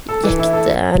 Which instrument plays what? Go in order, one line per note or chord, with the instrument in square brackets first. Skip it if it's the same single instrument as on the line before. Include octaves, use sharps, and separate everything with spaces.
[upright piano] A4
E3
E4
A4